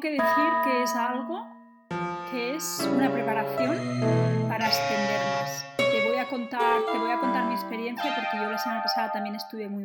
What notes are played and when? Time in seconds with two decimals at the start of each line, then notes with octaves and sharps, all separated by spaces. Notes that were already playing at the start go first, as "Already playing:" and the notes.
0.18 A#3 E5 B5 D#6 G#6 A#6
1.91 F3
2.79 C#3 G3 C#4 E4
3.58 B2 D#5 E5 C7
4.02 E3 A3
4.61 C#5 F5
5.79 C#5
6.60 G4 A4
6.87 E4 F5
7.23 G3
7.97 D#5 F5 G5 A5